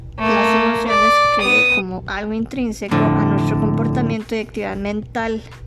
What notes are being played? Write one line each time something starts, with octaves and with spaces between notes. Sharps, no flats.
A3 A#3
D5
B3 D#6
F2 A2 D3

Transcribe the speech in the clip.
las emociones que como algo intrínseco a nuestro comportamiento y actividad mental,